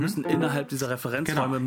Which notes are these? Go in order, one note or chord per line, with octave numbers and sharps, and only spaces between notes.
F3
C#3
B3